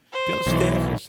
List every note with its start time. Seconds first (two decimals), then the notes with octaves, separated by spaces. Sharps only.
0.13 C5
0.47 B1 E3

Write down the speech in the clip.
pelas terras.